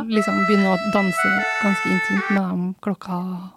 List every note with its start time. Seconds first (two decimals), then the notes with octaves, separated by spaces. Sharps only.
0.14 E5
0.97 E5
1.18 F#5
1.39 A4
2.17 F#4
2.22 G4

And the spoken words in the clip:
Liksom begynne å danse ganske intimt med dem klokka